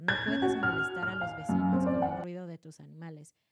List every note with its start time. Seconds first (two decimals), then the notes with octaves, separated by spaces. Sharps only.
0.08 G#6
0.28 C#4
0.42 F#4
0.63 F6
1.02 F6
1.21 F5
1.49 F#2
1.73 C4
1.86 D5
2.02 F#5